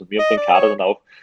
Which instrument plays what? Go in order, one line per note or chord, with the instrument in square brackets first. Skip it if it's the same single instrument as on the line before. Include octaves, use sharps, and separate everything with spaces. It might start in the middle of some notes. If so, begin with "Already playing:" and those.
[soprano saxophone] D#5
D5
C#5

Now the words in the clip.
Und wir haben den Kader dann auch